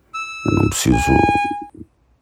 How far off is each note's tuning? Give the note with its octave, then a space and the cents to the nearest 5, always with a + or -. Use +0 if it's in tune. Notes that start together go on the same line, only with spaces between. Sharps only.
E6 -10
G#5 -25